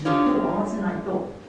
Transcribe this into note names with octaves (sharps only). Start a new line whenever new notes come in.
D3 D4 D#4 F4 G4 C#5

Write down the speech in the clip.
手を合わせないと